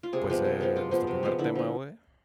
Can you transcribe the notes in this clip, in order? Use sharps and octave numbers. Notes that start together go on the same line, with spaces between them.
F4
C3 G#4
F3 G#3 B3
C3
F3 G#3 B3
C3 F4
F3 G#3 B3
C3
F3 G#3 B3
D3 E4
F3 B3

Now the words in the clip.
pues eh, nuestro primer tema, güey,